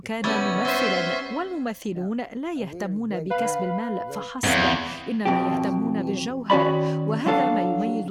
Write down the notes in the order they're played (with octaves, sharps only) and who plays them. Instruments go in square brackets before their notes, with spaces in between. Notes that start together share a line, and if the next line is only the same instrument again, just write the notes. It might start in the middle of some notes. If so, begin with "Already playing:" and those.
[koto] G3 E4 [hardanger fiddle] B3 C#4 [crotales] C#6 G#6 A6
[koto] C4 [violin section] C5 E5 C6 [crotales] C#6 F6 C7
[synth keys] B4 F5 B5
[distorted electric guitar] E2 G#2 [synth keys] C4 F5
[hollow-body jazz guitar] F2 B2 G4
D#3 C#4 F#4 D5 B5
F#3 B3 D4 A4 F5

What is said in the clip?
كان ممثلا والممثلون لا يهتمون بكسب المال فحسب إنما يهتمون بالجوهر وهذا ما يميز